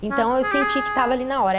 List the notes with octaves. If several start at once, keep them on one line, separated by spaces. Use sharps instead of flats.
C#4
G#4
G4
G#4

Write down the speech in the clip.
Então eu senti que estava ali na hora.